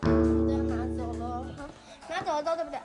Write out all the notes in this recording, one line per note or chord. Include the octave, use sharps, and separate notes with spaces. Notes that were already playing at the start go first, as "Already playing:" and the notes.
D#2 A2